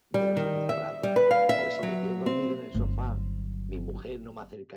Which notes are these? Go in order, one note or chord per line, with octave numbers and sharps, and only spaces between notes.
G3
D#3
E5
G3
B4
F5
E5
F#3
C4
G1 F#3